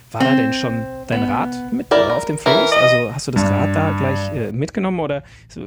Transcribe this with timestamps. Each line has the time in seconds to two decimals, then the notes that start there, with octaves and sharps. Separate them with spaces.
0.20 C4
1.12 B3
1.91 E4 A#4 D5
2.10 A#4
2.46 E3 E4 A#4 E5
2.72 D#5
3.36 G2